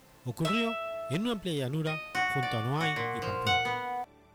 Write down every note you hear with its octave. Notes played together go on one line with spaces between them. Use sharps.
E5
D#5
F#4
D5
F#4
A#2
F3
F#5
B3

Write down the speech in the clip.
ocurrió en una amplia llanura junto a Noain y Pamplona.